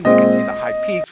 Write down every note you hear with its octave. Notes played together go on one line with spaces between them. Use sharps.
A#2 G#3 C4 D#5